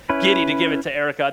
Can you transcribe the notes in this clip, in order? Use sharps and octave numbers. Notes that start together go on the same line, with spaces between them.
C#4 E4 B4